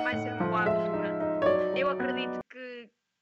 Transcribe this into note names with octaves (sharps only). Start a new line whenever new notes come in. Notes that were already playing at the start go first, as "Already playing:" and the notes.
Already playing: D#4 F#5
A2
F3
G#3 E5
D#4
D#4
C#5
F#3 D5
F#3
B3